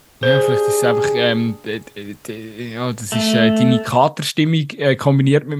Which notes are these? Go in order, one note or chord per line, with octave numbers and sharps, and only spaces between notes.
D4 G4 G#4 C5
A3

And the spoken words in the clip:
Ja, vielleicht ist es einfach, ähm, ja, das ist äh, deine Katerstimmung äh, kombiniert mit